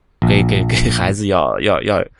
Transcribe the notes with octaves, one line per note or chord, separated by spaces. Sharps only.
A#1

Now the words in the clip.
给给给孩子要要要